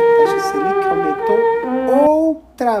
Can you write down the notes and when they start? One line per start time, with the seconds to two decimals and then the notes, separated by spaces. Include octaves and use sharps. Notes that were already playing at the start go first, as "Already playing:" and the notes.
Already playing: A#4
0.30 G4
1.22 A#4
1.68 C4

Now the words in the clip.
A taxa Selic aumentou outra